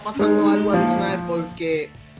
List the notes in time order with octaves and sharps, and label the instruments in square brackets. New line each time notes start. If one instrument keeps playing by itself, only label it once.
[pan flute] C#4
[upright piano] G#3 [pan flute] D#4
[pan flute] D#4
G#3
[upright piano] F3 [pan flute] A#3